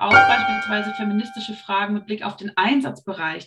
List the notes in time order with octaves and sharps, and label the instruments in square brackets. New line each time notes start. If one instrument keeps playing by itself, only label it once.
[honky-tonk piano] G5 F6 C#7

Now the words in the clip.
auch beispielsweise feministische Fragen mit Blick auf den Einsatzbereich,